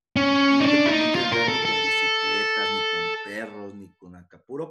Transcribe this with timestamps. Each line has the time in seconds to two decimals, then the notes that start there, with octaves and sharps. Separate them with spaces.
0.16 C#4
0.60 D#4
0.66 D4
0.86 E4
0.90 D#4
1.15 F4
1.32 A#4
1.48 A4
1.65 A4